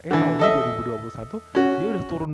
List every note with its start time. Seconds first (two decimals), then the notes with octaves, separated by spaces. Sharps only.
0.11 D3 E3
0.39 A4 D#5 E5
1.55 C#4 F#4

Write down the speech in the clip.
Eh tahunnya 2021 dia udah turun